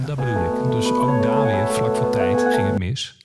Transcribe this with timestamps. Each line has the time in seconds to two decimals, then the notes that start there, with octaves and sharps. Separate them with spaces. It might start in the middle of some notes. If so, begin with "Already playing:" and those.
0.18 B2 G#5
0.35 A3
0.52 B2
0.69 A3
0.85 B2 B4
1.02 A3
1.08 C#5
1.20 A3
1.30 A5
1.36 A3 G#5
1.45 F#5
1.52 B2 E5
1.69 A3
1.86 B2
2.03 B2
2.20 A3 F#5
2.33 A3 G#5
2.45 F#5
2.53 A3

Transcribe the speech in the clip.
Dat bedoel ik. Dus ook daar weer, vlak voor tijd, ging het mis.